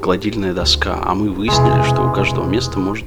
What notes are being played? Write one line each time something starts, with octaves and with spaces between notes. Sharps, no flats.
E1 C3 E3 G#3